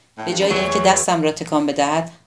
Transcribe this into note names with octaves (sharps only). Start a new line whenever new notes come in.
A2
G2
F#2
E2 F#3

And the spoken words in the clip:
به جای اینکه دستم را تکان بدهد